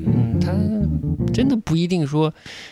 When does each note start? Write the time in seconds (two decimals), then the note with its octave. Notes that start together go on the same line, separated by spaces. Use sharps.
0.06 A#2 D#3 F#3 A3
0.33 F#2 D3 F3
0.80 D#2
1.03 E2 D3
1.18 C2 A#2 F3
1.38 D#1 D2 G3 A3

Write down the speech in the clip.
嗯嗯，它真的不一定说